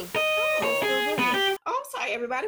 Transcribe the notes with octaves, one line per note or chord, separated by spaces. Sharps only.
D#5
C#5
G#4
B3
G4